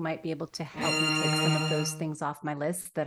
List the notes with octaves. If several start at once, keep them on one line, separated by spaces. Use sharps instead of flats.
D#3 F6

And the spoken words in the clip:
might be able to help me take some of those things off my list that